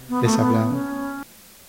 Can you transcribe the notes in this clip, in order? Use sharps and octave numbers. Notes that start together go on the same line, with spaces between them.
B3
A3
B3
C#4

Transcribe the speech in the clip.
les hablaban.